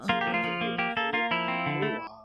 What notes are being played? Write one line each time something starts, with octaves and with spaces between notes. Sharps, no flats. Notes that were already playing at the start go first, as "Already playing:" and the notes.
A#3 F4
G4
F3
F4
F3
A#3
A#3 G4
A#3 A4
A#3 F4
F3 E4
C4
D3
A3